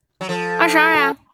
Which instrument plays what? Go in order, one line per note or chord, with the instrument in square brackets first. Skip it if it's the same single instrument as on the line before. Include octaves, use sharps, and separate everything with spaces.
[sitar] F#3
[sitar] F3 [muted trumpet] A4